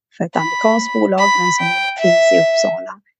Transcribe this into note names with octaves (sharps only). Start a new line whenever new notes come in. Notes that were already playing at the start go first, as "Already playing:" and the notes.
B5
B5
G5
E5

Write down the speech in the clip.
för ett amerikanskt bolag men som finns i Uppsala.